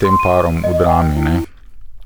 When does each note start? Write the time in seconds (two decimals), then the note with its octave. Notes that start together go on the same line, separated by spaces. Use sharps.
0.05 C6
0.20 D#7
0.64 D#5
0.89 G5
1.17 E4